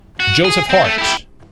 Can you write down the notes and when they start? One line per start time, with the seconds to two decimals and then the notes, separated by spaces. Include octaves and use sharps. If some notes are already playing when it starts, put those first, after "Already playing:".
0.20 F#4
0.44 G#4
0.70 C4
0.84 A3
0.98 E4 G4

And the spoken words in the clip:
Joseph Hart,